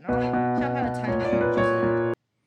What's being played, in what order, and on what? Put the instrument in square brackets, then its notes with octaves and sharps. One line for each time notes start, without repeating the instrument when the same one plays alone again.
[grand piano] B2 B4
B2
B2
B2
A#2 C#5
D5
A#2
B4
A#2 C#5
A#2